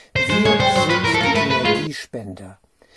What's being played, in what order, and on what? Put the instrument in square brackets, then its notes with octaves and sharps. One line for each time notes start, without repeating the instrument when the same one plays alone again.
[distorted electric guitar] C5
[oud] G#3 [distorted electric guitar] C5
[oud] G#3 [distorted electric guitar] C#5
[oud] G3 [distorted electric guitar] C5
[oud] F#3 [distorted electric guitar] C5
[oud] F3 [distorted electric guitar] B4
[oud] E3 [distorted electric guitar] A#4
[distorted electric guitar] A4
[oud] A#3
[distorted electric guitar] A#4
[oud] A3 [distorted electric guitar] B4
[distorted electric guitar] B4
[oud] G#3 [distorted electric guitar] F4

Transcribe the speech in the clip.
Wir sind die Energiespender.